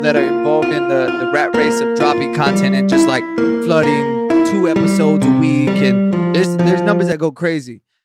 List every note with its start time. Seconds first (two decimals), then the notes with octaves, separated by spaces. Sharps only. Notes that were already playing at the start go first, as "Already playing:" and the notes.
Already playing: A#3
0.16 F4
0.62 F4
1.08 F4
1.54 A#3
2.00 F4
2.46 G3
2.92 E4
3.38 A#3
3.83 A#3
4.30 E4
4.76 G3
5.22 C3
5.67 G3
6.13 F3
6.59 F3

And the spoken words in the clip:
that are involved in the the rat race of dropping content and just like flooding two episodes a week, and there's there's numbers that go crazy.